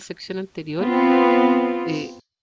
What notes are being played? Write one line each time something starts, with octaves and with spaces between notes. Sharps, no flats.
B3 C4 F4